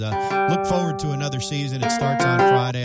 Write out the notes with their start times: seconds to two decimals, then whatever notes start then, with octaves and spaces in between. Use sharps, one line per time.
0.12 G3
0.30 G3
1.82 A#3
2.01 A#3
2.20 F3
2.39 G3